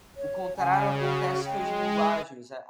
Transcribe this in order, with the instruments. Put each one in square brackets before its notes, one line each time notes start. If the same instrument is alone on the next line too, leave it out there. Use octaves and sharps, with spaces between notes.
[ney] C#5
[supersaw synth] C#3 [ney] G#5
[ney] F#4
[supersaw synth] G#3 [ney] G5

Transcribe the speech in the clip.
o, contrário acontece com as linguagens.